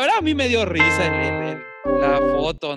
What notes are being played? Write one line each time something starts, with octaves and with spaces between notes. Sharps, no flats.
F2
D#3 A4 C5
F1 C4 D4 G4 C#5